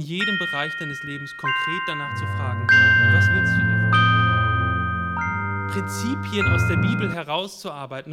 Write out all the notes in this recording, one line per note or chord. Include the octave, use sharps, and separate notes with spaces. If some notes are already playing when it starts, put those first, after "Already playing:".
F6 A#6 D#7 G7
C6 G6 C7 F7
G2 A#2
F2 A2 G6 C7 F7
G2 A#2
F2 A2
D#6 G6 D7 G7
G2 A#5 F6 C7
F2 A2 F6 C7 D#7
G2 A#2